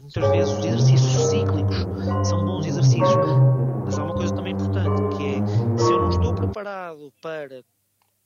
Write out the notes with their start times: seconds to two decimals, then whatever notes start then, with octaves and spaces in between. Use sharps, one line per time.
0.16 G#2
0.21 G2 G#4 C#5 F5 G#5
0.45 G#2
0.68 A#2
0.80 C3
0.91 C3
1.03 C3
1.14 G2 A#4 D#5 G5
1.56 G#2
1.61 G2
1.73 F2
1.83 G2
2.07 C5 F5 C6
2.57 D#3
2.67 C#3
2.78 C3
2.89 A#2
3.00 G#2 G4 C#5 F5 A#5 C#6
3.15 D#3
3.31 C3
3.58 A#2
3.69 G#2
3.80 G2
3.92 C5 G5 C6
4.16 G2
4.85 G#4 D#5 G5 C6
5.32 G#2
5.54 A#2
5.77 G#2 F4 A#4 D#5 A#5 C#6
5.90 G2
6.01 F2
6.13 F2
6.25 G2